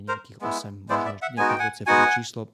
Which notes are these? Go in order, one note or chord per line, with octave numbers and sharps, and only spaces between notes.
A#4 C5
G#3 B3 E4
G#3 B3 E4 C5 D5
D5 E5
E5 F#5
G#3 B3 D#4 F#4 G#5
G5
F#5 G#5
G#3 B3 D#4 F#4 F#5 G#5